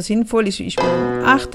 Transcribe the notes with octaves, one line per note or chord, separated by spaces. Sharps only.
B2 C5 B5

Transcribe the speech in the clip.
sinnvoll, ich, ich bin am 8.,